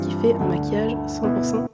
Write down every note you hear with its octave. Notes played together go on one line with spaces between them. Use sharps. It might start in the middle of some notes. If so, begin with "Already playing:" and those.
Already playing: G2 E3 G3 C4 F4
D2 D3 A3 D4
B2 B3 E4